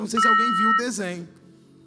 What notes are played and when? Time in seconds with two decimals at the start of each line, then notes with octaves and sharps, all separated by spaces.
0.17 E6
0.23 A#6
0.28 E6